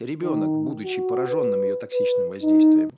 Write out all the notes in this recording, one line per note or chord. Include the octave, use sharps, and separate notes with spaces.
D#3
F#4
B4
B4
D#4